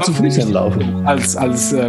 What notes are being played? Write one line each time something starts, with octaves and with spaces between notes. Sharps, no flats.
C#3
F#2 F#3
A3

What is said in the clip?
zu Fuß hinlaufen. Als, als äh,